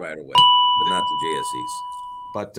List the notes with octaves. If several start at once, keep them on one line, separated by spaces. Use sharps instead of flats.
B5 F#7